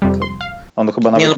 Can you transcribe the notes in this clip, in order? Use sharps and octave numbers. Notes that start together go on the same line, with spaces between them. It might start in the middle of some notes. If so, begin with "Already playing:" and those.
F2 C3 G3
C6
F5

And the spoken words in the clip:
To on chyba nawet nie, no.